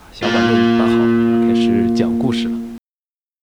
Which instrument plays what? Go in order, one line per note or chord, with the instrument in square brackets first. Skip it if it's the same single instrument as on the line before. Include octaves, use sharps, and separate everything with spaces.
[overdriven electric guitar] A#3 F4